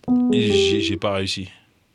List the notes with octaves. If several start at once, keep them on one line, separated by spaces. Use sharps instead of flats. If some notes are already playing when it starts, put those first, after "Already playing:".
B3
G#3
G4
E4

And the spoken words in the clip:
J'ai, pas réussi.